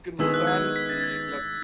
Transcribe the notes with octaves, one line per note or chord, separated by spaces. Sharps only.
D#3 G#3 B3 E4 G#4 E6
F#6
G#6
B6
A6
G#6